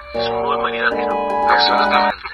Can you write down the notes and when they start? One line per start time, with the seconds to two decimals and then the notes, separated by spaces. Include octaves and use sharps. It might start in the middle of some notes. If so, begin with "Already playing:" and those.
Already playing: D5
0.14 A#2 F#3
0.91 D3 G#3 G#5 B5
1.10 G#5 B5
1.30 G#5 B5
1.42 G#5
1.49 F#5 A#5
1.68 D3 G#3 G#5 B5
1.78 F#5
1.86 G#5
1.94 F#5 A#5